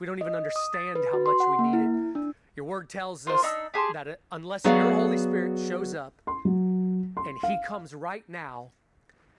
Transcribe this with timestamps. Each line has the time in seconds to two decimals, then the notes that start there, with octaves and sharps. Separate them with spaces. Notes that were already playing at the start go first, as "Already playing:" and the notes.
0.21 D#5
0.56 D#6
0.74 A6
0.95 B4
1.14 F#4
1.26 C6
1.40 F#5
1.59 A#3
1.73 E4
2.15 D4
3.27 F4 A#4 C5
3.42 D4 D#4 C6 E6
3.74 G4 G#4 A5 C6
4.64 F#3 B3 F#4 G#4 D5 F5
6.27 C6
6.45 F#3
7.17 C6
7.43 F5